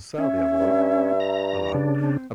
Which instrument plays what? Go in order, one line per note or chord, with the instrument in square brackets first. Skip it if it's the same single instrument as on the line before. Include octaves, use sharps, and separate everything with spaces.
[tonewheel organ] C#4 [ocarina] E5
[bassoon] G2
[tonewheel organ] A#5
C#3 D4
[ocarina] C4